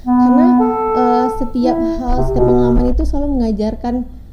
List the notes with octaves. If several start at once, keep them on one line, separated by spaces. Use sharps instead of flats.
B3
A4
E4
C3
B2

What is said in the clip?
Karena uh, setiap hal, setiap pengalaman itu selalu mengajarkan,